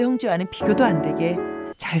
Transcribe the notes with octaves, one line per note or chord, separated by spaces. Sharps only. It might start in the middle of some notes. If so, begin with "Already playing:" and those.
Already playing: A4
E2 C#3 F#3 A3 C#4 F#4
D4
E4
F#4
G#4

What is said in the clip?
형제와는 비교도 안 되게 잘